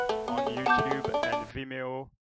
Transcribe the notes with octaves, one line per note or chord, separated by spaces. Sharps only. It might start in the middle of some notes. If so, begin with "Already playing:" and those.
Already playing: B4 F#5 B5 F#6
A3
B3
C#4
A3
G3
B3 F#5 A5 D6 G6
A3
A3
A3
D4
E4
D4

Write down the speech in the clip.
on YouTube and Vimeo.